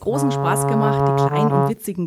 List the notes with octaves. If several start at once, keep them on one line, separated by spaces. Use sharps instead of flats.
C#3
D3
C#3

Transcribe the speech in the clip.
großen Spaß gemacht, die kleinen und witzigen